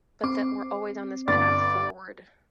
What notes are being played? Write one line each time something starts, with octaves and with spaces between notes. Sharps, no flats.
C4 D6
G1 D4 D5 A6